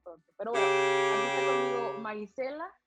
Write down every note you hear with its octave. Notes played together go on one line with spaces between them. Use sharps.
C#3 G4